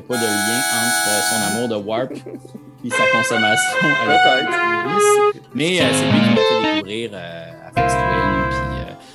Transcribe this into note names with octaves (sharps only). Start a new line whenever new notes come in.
E4 F#5 G#5
C5
F#5
C5
F#5
F4
G#4
C4 G#4
A#2 G#3 A#3
A4 C5
D#4
C2 A#2 D3 E4 A#4 C5 F5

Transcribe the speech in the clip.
n'y a pas de lien entre euh, son amour de Warp et sa consommation à l'époque Cannabis. Mais euh, c'est lui qui m'avait fait découvrir euh, Afex Twin, puis euh,